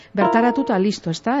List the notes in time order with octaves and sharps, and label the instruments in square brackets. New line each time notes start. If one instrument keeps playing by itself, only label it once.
[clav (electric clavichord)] E4 F4 [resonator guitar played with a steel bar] A#4